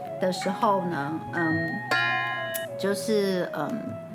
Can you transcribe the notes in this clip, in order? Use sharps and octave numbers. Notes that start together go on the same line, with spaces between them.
A#6
F4 G#6 A#6 F#7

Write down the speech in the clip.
的时候呢，嗯，就是嗯，